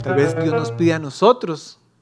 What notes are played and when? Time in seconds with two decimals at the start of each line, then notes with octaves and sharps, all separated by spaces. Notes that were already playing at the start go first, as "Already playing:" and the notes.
Already playing: A#2
0.08 F#3
0.23 E3
0.36 E3
0.52 A#3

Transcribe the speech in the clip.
tal vez Dios nos pide a nosotros